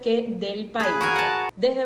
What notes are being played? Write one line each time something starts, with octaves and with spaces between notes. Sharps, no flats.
G#4 B4
F#4 A#4 G#5
F#5 A5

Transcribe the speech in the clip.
que del país desde